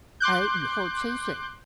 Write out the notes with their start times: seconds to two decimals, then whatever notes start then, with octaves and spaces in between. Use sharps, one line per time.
0.20 C6 D6 F#6 G6